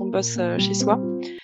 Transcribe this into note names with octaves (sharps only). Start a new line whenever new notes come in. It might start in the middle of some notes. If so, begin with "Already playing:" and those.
Already playing: A#3
A#2
A#2
G3
C4
F4